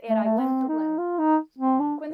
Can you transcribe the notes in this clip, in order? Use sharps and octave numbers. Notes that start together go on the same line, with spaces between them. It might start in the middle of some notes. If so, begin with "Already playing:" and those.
A3
A3
C4
D#4
F4
D#4
C4
D4